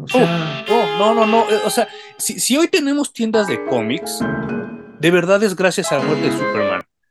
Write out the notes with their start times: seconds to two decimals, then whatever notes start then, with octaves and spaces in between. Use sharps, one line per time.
0.11 A3 G4
0.68 F4 G#4
1.23 A3 G4
1.50 G5
3.34 G5 G#5 A#5 B5 D6 G6
3.48 D4 G#4 A#4 B6 C#7
3.67 E4 G#4 E5
4.01 A3 F5 G#5
4.20 E1 D2 C#3 E4 C6 G6
4.48 D#1 D#2 A#2 G#4 F#6 D#7
5.84 E5 G#5 C6
5.99 C#3 G#3 B3
6.14 E4
6.39 G#3 C5
6.58 D5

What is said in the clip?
O sea, No, no, no, no. eh, O sea, si, si hoy tenemos tiendas de cómics, de verdad es gracias a la muerte de Superman.